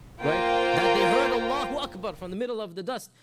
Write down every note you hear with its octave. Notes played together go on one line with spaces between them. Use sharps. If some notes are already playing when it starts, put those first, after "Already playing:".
A#3 F4 A#4 C5 G5 A#5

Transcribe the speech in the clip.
right? That they heard Allahu Akbar from the middle of the dust.